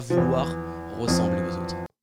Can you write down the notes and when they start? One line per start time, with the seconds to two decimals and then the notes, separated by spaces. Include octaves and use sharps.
0.10 F3
0.17 E2 E3
1.08 F2 F3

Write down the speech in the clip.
vouloir ressembler aux autres.